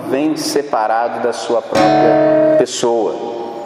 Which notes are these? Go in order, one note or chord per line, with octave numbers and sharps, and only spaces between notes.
D3 G3 A3 D#4 F#4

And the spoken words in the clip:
vem separado da sua própria pessoa,